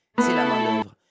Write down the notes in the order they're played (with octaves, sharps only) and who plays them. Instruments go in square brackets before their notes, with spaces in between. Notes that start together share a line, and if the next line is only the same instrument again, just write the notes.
[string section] A3 E4 A4 [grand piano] B3